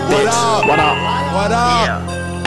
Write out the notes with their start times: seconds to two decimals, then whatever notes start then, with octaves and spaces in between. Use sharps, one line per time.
0.63 A5
0.73 G#4
0.83 A#5
0.94 B5